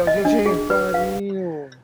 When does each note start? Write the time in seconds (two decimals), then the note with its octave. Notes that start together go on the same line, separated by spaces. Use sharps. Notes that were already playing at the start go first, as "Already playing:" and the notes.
0.07 D#5
0.25 D4
0.46 G#4
0.70 B4
0.94 F5